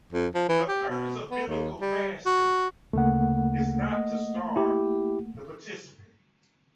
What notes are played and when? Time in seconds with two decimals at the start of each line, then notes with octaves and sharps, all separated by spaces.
0.12 F2
0.34 F3
0.49 E3
0.68 G4
0.90 B2
1.31 B3
1.47 D#2
1.81 G3
2.26 F#4
2.93 D2 C#3 A3 A#3 F#5
3.93 D#5
4.56 E4 G4